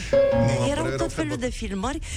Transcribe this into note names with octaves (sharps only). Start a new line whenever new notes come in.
C4 C#5
A#2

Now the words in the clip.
nu apărea, erau tot felul fel de filmări